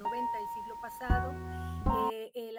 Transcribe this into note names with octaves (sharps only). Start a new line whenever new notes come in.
A#5
E2 F#4
G#3 A3 C4 A#5